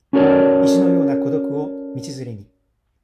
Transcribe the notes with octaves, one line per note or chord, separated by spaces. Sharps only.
C#4 F#4 A4 A#4 C#5 D5